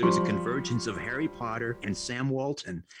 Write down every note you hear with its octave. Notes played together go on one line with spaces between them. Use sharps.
F3 G3 C6 C#6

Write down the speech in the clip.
It was a convergence of Harry Potter and Sam Walton,